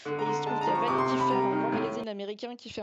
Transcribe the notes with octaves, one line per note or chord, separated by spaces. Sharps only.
D3
A#5
D3
G#3 A5
A#5
F3
C#6
C3 D6
C6
C3
B5
G3 A#5
D#3
A2